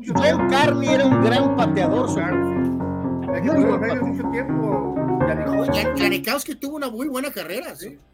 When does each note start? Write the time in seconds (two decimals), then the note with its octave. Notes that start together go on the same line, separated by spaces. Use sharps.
0.15 F#2 C#3
0.39 C2 F4
0.63 A#2
0.87 C2 D#4
1.04 C4
1.11 A#2
1.19 C4
1.35 G#1 C#4
1.60 F#2 D#3
1.83 G#1 D#4
2.08 F#2 D#3
2.31 F#1 F4
2.56 F2 C3
2.80 F#1
3.03 F2 C3
3.27 G#1 C#5
3.52 F#2 C#3 D#5
3.64 C5
3.76 G#1
4.00 F#2 C#3
4.24 C#2
4.49 C3 D#3
4.72 C#2 G#4
4.84 F#4
4.96 D#3 D#4
5.01 C3
5.08 F#4
5.20 D#2 C5
5.37 D#5
5.44 C#3
5.53 D#5
5.68 D#2 C#5
5.84 C5
5.93 C#3
6.00 F4